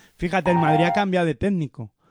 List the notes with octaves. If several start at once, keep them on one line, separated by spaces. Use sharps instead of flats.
A#5
G5
F5 A#5